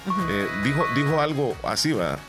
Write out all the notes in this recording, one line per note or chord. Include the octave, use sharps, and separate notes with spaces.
E4 B4 D#5 C#6
C#6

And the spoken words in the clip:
Eh, dijo, dijo algo así, va.